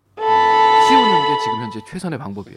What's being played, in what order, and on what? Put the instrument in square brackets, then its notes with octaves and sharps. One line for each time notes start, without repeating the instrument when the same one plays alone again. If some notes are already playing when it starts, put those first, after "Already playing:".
[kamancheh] A4 B5